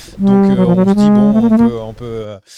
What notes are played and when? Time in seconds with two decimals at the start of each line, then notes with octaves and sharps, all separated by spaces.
0.18 G3
0.56 F#3
0.66 F3
0.76 F#3
0.85 G3
0.95 G#3
1.34 A3
1.42 A#3
1.50 A3
1.58 A#3